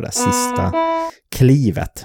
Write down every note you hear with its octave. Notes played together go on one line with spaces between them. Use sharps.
B3
E4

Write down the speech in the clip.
där sista klivet.